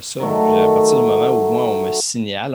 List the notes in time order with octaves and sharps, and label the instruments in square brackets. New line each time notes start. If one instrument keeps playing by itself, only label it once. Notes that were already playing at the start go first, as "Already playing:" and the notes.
[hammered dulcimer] D#3 F#3 A3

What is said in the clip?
ça. à partir du moment où moi, on me signale,